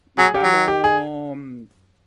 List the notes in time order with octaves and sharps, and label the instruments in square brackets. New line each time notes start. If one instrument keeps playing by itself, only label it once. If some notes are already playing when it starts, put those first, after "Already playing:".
[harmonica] F#3 [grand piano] G#4
[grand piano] G4
[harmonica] F#3
[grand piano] G4
G#4